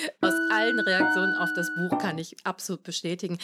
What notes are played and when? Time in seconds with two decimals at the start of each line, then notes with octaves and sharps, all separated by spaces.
0.23 E4 F#6
1.00 D#4 F5 F#5
1.92 B1 D4 G5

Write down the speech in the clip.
aus allen Reaktionen auf das Buch kann ich absolut bestätigen.